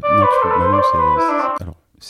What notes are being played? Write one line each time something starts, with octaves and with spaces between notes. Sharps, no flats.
D5
B4
C5
A4
B4
C5
D5
C5
B4
E4
D4
C4